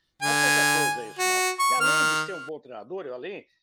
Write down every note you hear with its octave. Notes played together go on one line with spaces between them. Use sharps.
D3 G#5
F#4
C#6
D#3 F6